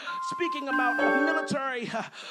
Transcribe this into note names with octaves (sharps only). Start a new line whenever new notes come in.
C6 F6
D4 C6 G6
D4 G4 A4 C#5 D5 C#7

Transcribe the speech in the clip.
speaking about a military uh,